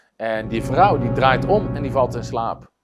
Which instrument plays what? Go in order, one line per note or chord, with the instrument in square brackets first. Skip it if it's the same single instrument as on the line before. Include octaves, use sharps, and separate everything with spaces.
[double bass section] F1 A#1 C3 F#3 C#4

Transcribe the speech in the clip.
En die vrouw die draait om en die valt in slaap.